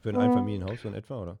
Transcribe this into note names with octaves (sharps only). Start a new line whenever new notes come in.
B3